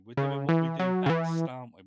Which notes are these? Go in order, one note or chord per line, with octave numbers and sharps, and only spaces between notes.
C#3
E3
F#3
C#3
E3